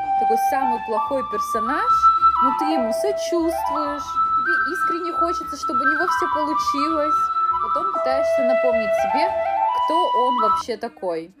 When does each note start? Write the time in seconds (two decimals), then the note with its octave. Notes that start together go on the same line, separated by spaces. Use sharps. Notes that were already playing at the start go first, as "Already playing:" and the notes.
Already playing: G5
0.62 A5
0.97 D6
1.66 E6
2.36 B5
2.48 A5
2.60 G5
2.71 E5
3.41 E5
3.52 G5
3.58 A5
3.64 B5
3.76 E6
4.46 G6
4.57 E6
4.80 E6
5.62 E6
5.73 E6
5.85 G6
5.96 E6
6.08 B5
6.21 D6
6.32 B5
6.54 D6
6.67 D6
6.78 E6
7.53 B5
7.59 D6
7.71 E6
7.83 E6
7.94 E5
8.99 G5
9.10 A5
9.22 E5
9.34 E5
9.46 G5
9.57 A5
9.69 B5
10.39 E6